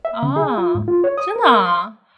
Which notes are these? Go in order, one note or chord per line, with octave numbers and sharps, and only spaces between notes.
E5
C#3
G#4
F4
G#2
F4
C#5
D#6
A#4
C6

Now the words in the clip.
啊，真的啊，